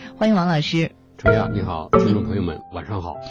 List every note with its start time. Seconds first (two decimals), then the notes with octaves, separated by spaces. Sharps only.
1.26 E1 A2 A#4 E5
1.93 A#2 F#3 A3 A#3 G4 A4